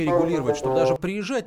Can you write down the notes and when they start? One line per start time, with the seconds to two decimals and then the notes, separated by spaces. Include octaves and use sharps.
0.08 F3
0.17 E3
0.33 D#3
0.47 D3
0.63 C3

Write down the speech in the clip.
регулировать, чтобы даже приезжать